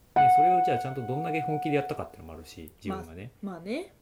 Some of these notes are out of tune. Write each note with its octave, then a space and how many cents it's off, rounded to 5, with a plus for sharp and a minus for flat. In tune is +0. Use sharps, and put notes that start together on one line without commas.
F#5 -15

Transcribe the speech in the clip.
ね、それをじゃあちゃんとどんだけ本気でやったかっていうのもあるし自分がね、まあね。